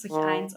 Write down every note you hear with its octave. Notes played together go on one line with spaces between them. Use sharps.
D#3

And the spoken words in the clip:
sich eins.